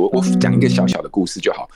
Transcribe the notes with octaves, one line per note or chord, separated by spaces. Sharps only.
F#3
B3
B2
B2
F#3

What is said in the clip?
我我讲一个小小的故事就好。